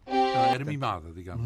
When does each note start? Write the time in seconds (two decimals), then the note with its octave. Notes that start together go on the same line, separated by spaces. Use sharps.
0.10 C4 G4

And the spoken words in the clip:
Então, era Portanto, mimada, digamos.